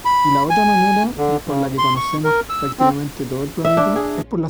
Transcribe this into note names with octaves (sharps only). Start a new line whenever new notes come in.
B5
G#5
D3
C#3
C6
C#6
A#4
E6
C4
E5
D4
G#4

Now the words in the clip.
Y la otra manera con la que conocemos prácticamente todo el planeta es por la